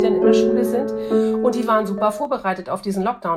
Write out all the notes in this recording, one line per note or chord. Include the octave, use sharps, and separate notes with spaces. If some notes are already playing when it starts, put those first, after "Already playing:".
Already playing: G#3 F#4
A3 C#5
A4
A3 F#5
G4
D#5